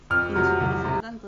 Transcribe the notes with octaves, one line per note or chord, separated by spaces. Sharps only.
F2 F6
C3 F#3
C2
C3